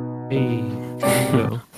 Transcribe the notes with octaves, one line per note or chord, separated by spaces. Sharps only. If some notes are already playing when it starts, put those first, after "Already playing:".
Already playing: B2 B3 D#4
B2 B3 D#4
C2 B2 G#3 C4 D5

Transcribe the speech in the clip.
Hey, hmm. yo,